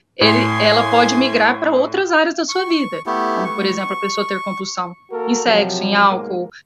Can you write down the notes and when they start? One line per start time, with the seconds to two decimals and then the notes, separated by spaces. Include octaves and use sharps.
0.21 A2 G#5 C6
2.49 C#6
3.06 A3 B3 E4 G4
3.44 C#6
5.11 A#3 F#4 A4 A#4
5.47 C3 F3 F#3
6.09 G#2 B2 G#3 A#3 A#4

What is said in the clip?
ele, ela pode migrar para outras áreas da sua vida, como, por uhum. exemplo, a pessoa ter compulsão em sexo, em álcool,